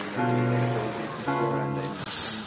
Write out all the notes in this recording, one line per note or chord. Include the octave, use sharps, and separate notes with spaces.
B2 D3 F#3 C#4 F4 A4
C#3 A3 C#4 F4 B4